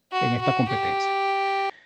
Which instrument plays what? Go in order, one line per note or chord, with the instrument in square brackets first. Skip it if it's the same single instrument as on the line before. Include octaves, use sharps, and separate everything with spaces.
[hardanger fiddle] F#4
F#4
G4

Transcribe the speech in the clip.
esta competencia.